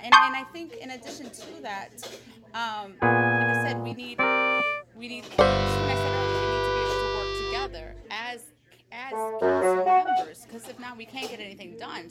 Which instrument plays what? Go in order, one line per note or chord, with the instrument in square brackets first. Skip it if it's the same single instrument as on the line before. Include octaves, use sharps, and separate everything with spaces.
[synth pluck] A5 C6 C#6 D#6 G6
[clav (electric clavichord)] A#2 B3 G#4 [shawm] G#5
[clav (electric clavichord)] C4 G4 A#4 [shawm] D5
[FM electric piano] G1 F4 E5 [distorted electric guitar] G4 F#5 [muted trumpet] B4 [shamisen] C5 D5
[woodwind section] A3
F#2
F#3
F#4
F#5